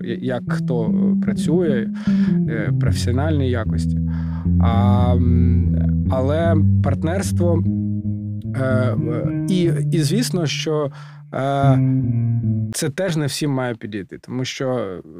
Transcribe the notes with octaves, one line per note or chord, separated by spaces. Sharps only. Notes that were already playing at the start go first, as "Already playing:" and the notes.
Already playing: F#3
E3
G3
G3
F#3
F3
F#3
G#3
G3
F3
D#3
C3
F#2
E2
F2
G2
F2
F2
E2
F#2
G2
F#2
G2
G#2
G#2
A2
A2
D#3
D#3
D3
C3
A#2
A2